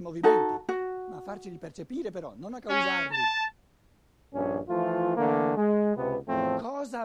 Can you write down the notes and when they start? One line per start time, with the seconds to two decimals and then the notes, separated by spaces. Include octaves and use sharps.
0.23 D#4 F#4 A4
0.69 F#4
2.69 C#4
3.12 A5
4.34 A#1 G2 C#4
4.68 E3 F3 A3 F4
5.16 D3 E3 A3 A#3
5.56 G#3
5.96 C#2 C3 B3
6.28 E2 A2 F3 A3 C4